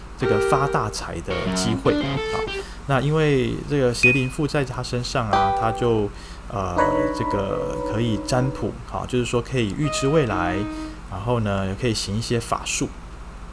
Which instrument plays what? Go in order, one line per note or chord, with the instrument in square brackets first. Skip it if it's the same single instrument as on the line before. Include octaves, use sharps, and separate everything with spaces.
[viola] G4 A#4
[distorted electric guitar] A#4 C#5
F#2
D4
C#3 C5
A4
G4
[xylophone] D#7
[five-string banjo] G4 B4
[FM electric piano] D4 D#4 B4 C#5 A#5 B5
[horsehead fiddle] D#5
D#4